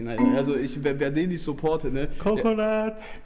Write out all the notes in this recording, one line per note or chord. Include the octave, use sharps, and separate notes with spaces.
B3 C#4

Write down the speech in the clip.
Knossi. Ne? Also, ich, wer, wer den nicht supporte, ne? Der, Coconut!